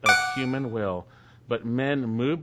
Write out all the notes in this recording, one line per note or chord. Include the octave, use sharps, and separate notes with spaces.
F#5 D6